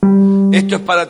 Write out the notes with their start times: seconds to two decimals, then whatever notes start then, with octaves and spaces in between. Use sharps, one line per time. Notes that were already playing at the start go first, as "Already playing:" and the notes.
0.03 G3